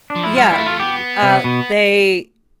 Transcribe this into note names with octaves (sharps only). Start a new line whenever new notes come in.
D4
F3
E4
G3 F4
E4
A3
F4
B3 G4
C3
B2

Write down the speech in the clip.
the yeah, uh, they,